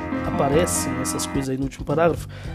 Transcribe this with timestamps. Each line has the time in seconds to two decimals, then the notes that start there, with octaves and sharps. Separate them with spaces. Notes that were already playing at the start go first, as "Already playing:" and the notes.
Already playing: F2 F3 D#4
0.12 C4
0.34 F3
0.54 F2
0.75 D#4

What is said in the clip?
aparecem essas coisas aí no último parágrafo,